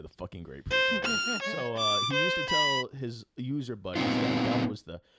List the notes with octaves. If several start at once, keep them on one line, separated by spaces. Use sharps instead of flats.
C5
F6
C#5
D6
C5
B5
A#2 F#3 B3 C4 D#4 F4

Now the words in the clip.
the fucking grapefruits, man. so uh, he used to tell his user buddies that death was the